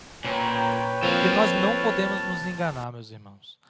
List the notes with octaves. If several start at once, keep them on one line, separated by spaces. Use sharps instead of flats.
A#2 C#4 B4 C#5 G5
F3 A#3 C4 A4 F5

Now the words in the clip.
Porque nós não podemos nos enganar, meus irmãos.